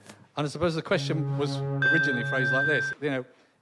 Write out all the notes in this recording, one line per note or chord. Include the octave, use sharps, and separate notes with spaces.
C#3
G6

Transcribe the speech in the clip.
and I suppose the question was originally phrased like this, you know,